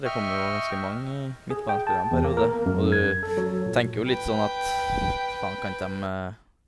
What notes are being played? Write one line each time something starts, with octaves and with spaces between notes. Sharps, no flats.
D#5 E5 G5 C#6 F6
G#4
G5
A5
E2
A#3
A#4
F#2
G#6
A4
F#3
A#2
B4 G5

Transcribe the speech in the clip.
Det kommer jo ganske mange midtbanespillere en periode. Og du tenker jo litt sånn at faen, kan ikke de uh,